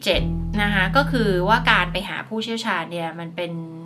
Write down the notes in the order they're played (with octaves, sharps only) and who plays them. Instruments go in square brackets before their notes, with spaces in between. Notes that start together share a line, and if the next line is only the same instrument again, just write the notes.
[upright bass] E1 E3